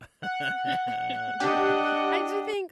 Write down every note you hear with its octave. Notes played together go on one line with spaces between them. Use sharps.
F#5
D4 G4 D#5